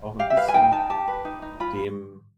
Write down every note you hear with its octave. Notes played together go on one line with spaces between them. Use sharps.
G4 F5
E5
B4 F5
G#5
D#4 G5
D#4 A5
G4 A5
B4
D#4
D#4
F4 B5